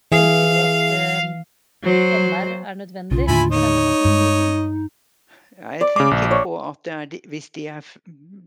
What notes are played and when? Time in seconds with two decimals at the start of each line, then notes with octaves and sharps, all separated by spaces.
0.12 E3 G#4 E5 F5
1.83 F#3 C5
3.11 B1 C#3 F4
3.27 D#2 A2 D3 E4 F4 G#5 B5
3.52 D#4 C#5 D#5
4.05 G2 G#3
5.81 D5
5.96 C#3 D6
6.11 A#1
6.31 C#5